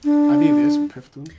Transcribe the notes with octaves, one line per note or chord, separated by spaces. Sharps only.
D4